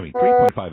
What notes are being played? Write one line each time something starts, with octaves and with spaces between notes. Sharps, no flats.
B3